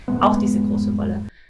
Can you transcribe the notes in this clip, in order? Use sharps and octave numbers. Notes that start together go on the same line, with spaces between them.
F#2 A2 G#3 B3